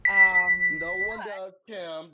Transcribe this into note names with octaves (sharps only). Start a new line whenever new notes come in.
B6